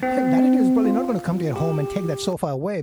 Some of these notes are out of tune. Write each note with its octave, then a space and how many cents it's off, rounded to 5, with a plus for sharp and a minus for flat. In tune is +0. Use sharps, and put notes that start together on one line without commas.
C4 -30
F4 +0
G4 +15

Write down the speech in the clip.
Latitude is probably not going to come to your home and take that sofa away